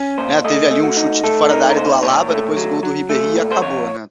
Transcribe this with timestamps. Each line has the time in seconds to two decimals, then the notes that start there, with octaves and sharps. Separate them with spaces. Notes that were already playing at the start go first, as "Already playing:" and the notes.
Already playing: C#4
0.18 A#2 C5
0.44 A3 D#5
0.70 A3
0.84 F#4
0.97 D#4
1.24 A3 A4
1.50 D#4 A#4
1.69 A#4
1.77 A#2 C5
2.03 A#2 C#5
2.30 A3
2.57 F#3
2.83 F#3
3.09 A3
3.35 A#2
3.51 C5
3.61 F2 C#5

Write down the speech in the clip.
né? Teve ali um chute de fora da área do Alaba, depois o gol do Ribéry e acabou, né?